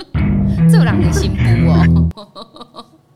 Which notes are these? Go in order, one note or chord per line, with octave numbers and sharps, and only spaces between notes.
G1 C2 A#2
E3
G2 D4
G#1 D2 D#3
A#1 A2
E2 B2